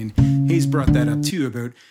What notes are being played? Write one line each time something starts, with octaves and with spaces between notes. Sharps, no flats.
C#3
D3